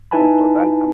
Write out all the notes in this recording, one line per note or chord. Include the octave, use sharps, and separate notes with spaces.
D#4 E4 B4 G#5 A5 B5